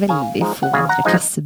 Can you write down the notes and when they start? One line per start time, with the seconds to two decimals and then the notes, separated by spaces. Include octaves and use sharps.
0.09 C#3 F5 G#5
0.41 F3 G#3 D#4
0.63 F#5
0.73 C#3 F5 G#5
0.89 F#5 A#5
1.05 F3 G#3 D#4 F5 G#5